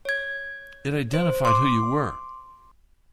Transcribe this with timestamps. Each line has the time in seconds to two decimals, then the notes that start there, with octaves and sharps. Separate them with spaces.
0.05 C#5 G#6
1.14 C5
1.45 C6 D6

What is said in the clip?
it identified who you were.